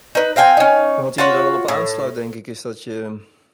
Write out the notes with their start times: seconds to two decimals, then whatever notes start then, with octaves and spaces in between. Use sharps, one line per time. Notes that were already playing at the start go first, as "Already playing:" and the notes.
0.15 D#4 B4
0.36 C4 F5 G5 G#5
0.57 C#4 D#4
1.18 F4 F#4 C#5
1.68 A2